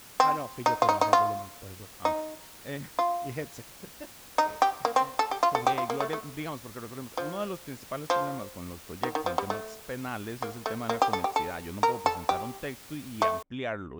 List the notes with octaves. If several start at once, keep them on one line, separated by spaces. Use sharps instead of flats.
C4
D#4
F4
D#4
D#4
F4
D#4
F4
D#4
G4
A#3
C4
A4
G4
F4
A4
G4
F4
A#3
A3
A3
F3
F3
D#3
D#3
F3
G3
A3
A#3
A3
A#3
G4
A4
G4
A4
A#4
A4
G4
A3